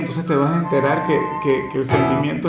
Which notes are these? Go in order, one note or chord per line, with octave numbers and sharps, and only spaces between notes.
B4
D#6 E6
D#5 A5 C6
E2 B2 E3 E5